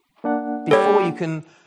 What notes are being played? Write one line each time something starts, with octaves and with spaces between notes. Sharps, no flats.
A#3 D4 F#5
G3 A4 C#5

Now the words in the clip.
before you can,